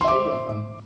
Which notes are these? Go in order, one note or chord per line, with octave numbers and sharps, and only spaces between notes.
C5 E5 C6 D6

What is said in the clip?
şey yapan